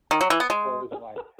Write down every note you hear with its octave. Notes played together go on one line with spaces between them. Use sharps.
D#3
F#3
E3
B3
G#3